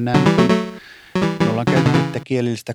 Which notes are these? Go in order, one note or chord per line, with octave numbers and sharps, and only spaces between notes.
D3 F#3
E3 G3
F#3 A3
F#3 A3
F#3
E3 G3
E3 G3
D3 F#3
C#3 E3
B2 D3
C#3 E3